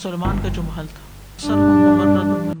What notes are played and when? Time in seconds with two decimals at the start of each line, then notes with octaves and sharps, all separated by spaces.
0.25 G1
1.45 G2 D4